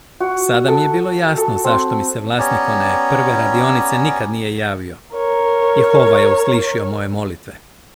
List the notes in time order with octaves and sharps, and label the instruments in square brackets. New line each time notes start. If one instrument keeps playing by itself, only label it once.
[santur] F#4
A4
A4
C4
[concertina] B3 C#4 G4 C#5 D5 A#5
[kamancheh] A#4 C#5